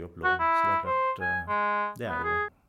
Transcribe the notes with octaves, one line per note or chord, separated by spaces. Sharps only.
F#4
E4
C5
G#5
G#3
B3
G#4